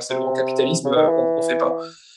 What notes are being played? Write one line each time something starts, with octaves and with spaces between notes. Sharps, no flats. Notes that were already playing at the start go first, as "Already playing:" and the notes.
C3
C#3
D#3
E3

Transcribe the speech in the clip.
c'est le grand capitalisme, on, ne fait pas.